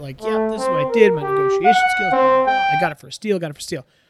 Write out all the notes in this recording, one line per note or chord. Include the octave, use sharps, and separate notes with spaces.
A3
C4
A#4
G4
F#5
C4
G5